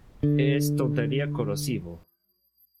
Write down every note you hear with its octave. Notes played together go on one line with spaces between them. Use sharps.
D3